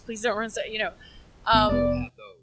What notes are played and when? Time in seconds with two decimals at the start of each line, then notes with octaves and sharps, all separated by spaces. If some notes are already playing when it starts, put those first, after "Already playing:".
1.53 G#1 B3
1.69 F1 B3 D5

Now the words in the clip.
Please don't ruin Star you know. Um have those.